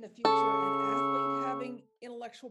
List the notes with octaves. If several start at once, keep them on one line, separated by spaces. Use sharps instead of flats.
C#3 A4 C#6 E6